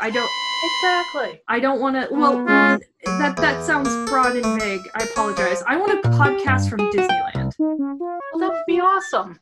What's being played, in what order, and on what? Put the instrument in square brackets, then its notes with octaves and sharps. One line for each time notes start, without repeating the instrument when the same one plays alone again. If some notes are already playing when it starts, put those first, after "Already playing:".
[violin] B5 C6
[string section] B3
[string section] G#3 C#4 [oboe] F4
[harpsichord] F#3
E2
A#3
A4
B4
A3
E5
A#4
C#4
F3
[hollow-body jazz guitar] G4
A#2
G4
G2
G#4
F#4
G5
C2
[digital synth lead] D#4
C#4
F4
C#5
E4
E5
F#4
A#5
A6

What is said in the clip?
I I don't Exactly. I don't want to well that that sounds broad and vague. I apologize. I want a podcast from Disneyland. Well, that would be awesome.